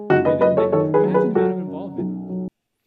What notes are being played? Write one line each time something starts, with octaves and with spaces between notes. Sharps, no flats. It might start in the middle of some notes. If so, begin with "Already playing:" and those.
Already playing: G#3
F#1 D#4 F#4
B4 D#5
F#2 B4 D#5
A4 C#5
D#3 A4 C#5
G#4 B4
F#3
G#4 B4
F#3 F#4 A4
F#2
B1
F#3